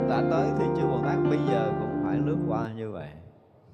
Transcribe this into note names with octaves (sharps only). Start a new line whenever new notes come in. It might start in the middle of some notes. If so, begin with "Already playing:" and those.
Already playing: D2 F3 A#3 C4
D3 F4
D2 G4
F3 A#4
D2 G4
D3 F4
F4
D2 D4
F3 G4
D2
D3
D2
F3